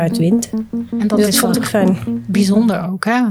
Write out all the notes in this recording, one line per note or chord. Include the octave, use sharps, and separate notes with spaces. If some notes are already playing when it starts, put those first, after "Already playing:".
Already playing: F#3
A#3
F2 A#3
A3
F#2 A#3
A#3
F#2 A3 C4
A#3 C#4
A#2 A3 C4
A3 C4
A#2
A#3
F#3 A#3
A3